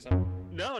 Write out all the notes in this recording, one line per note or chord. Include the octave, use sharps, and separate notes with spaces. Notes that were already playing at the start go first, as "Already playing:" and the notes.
F#2